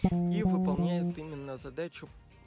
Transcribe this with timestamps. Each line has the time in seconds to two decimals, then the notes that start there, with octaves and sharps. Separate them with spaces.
0.04 F#3
0.11 F3
0.45 F#3
0.78 F3